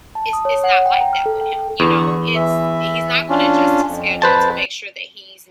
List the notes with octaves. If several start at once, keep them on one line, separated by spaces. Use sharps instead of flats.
A5
D#6
C#5
F#5
G5
A#5
F6
A4
G5
A4
E2 D3 C#6
E3 E5
C#4 D4 F4
F2
B4 C5 A5